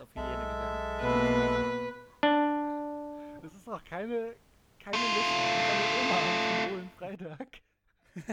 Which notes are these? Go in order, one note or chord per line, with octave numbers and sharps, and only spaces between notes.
B1 G#3 A4 E5
B2 A#3 B4
D4
A3 F4